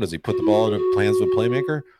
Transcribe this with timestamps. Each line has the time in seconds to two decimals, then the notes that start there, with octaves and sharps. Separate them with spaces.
0.27 F#4
0.40 E4
0.51 F#4
0.64 G#4
0.75 F#4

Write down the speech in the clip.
Does he put the ball in the plans of a playmaker?